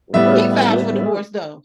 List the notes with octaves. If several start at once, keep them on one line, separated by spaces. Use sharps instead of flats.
A2 G3 B3 E5